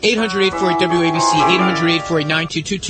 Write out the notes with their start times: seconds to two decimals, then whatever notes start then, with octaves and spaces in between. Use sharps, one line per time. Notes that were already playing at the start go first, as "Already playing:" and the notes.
0.17 F#3
0.52 E3 E5
0.89 G#4 C#5 G5
1.14 F3 D#4 C5 C#5
1.39 D#3 C#4 E4 G4
1.59 D5 F5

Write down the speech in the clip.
800-848-WABC, 800-848-9222.